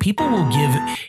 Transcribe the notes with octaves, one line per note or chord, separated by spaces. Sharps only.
E2 B2 G#3 B3 A#5
A#5
A5
A5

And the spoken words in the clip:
people will give